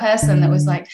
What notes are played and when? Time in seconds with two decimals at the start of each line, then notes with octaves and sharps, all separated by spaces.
0.22 D3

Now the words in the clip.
person that was like,